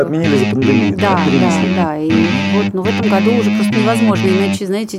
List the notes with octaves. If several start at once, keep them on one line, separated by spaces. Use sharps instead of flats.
G#2
G#2
G2
F#2
G2
F#2
G2
G2
G#2
B2
A#2
A2
A2
G#2
G2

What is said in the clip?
отменили за пандемию, да, да перенесли? Да, да. И угу. вот, но в этом году уже просто невозможно. Иначе, знаете,